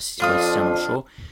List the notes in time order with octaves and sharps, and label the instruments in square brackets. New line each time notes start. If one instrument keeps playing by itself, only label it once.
[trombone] F2 [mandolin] D4 F4 D#6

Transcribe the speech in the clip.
Себастьяном Шоу,